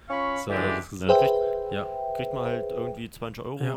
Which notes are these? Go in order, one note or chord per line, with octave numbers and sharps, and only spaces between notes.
C#4 F4 F5 B5 C#6
D3 E3 G#3 D4 G4 D5
G#4 B4 C5 E5 G5